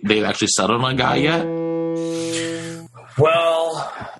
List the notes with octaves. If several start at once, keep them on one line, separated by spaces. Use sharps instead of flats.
D2
E3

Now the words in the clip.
they've actually settled on a guy yet? Well,